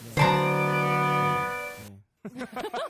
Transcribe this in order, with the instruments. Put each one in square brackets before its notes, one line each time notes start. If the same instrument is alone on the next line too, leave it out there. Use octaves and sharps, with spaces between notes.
[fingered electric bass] D3 F#3 [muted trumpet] B3 [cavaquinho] C5 A5 A#5 [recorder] D5